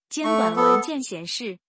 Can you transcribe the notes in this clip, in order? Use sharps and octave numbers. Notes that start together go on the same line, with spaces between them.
A3 C#6
B3 A4